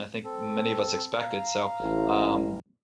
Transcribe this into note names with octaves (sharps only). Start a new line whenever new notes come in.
C4 A4
F5 A#5
A1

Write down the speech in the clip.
I think many of us expected. So, um,